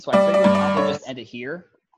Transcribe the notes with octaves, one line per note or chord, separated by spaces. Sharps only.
G3 D5
D5
G2
D5
D3 C#5